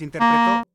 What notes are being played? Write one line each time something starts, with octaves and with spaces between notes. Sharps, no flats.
A#3